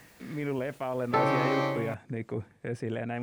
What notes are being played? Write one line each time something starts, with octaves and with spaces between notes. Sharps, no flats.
C#3 C4 D4 E4 G4 A4 C#5 D#5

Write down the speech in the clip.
minulle epäolennaisia juttuja niin kuin esille ja näin.